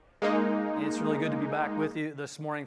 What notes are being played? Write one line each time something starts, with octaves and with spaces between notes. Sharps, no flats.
G#3 A#3 D#4